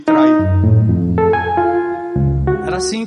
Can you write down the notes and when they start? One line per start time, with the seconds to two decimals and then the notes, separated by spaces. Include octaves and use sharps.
0.08 D#4
0.39 F#2
0.64 A2
0.89 F2
1.18 A4
1.33 G#5
1.57 F4
2.16 C#2
2.47 F#4